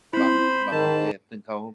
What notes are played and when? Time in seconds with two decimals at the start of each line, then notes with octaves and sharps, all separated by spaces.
0.13 C4 E4 C5 B5
0.72 G#2 D#3 A5